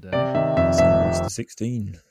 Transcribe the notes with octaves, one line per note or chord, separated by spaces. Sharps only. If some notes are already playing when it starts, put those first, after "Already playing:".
C3 D5
D#3 E5
F2 E5
F1 E5
C3